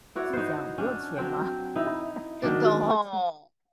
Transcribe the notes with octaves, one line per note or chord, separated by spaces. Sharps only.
E4 F#4 C#5 D5
D#4 C5
C#4 D4
F#3 C4 G5
D#4 E4
D#3 F#3 D4 D5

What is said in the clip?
是这样，不用钱吗？真的哦。